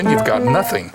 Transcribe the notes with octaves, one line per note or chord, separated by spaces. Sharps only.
A3
E5
B3
A#5
F5